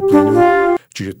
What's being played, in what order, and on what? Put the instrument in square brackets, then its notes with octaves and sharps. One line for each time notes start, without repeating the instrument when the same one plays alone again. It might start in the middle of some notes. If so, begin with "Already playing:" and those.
Already playing: [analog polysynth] G4
[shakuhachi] D4
F4